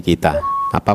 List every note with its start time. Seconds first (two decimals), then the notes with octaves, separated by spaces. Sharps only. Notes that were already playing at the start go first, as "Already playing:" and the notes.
0.24 G#5
0.33 D5
0.42 C#6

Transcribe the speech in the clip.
kita. Apa